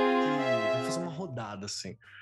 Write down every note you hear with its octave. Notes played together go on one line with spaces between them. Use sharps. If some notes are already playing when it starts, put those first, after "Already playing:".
Already playing: C4 F4 G#4
E5